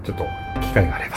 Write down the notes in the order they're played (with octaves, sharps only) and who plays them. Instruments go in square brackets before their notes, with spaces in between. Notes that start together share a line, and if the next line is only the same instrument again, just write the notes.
[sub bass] F#2 [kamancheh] G5
[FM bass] G1 [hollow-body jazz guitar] C3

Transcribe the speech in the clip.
ちょっと機会があれば。